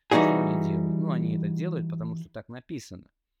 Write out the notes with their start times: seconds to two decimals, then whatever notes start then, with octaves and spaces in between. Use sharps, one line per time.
0.11 E3 G3 D#4 F#4 G#4